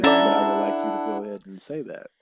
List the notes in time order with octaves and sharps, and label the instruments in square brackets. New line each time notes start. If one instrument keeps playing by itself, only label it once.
[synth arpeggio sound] C#4 D5 [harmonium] D4 E4 F#5 [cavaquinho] A4 E5 A#5